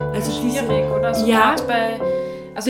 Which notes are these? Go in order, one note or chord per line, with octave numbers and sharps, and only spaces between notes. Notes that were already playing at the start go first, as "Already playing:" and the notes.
Already playing: D2 B4
D3
D2 C5
C5
D3 E5
G5
C4 B4
F#3 C5